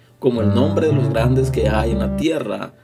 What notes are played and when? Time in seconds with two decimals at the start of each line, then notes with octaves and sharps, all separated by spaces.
0.36 G2
0.85 A2 C#3
1.16 D2 C3
1.56 C#2
1.87 G3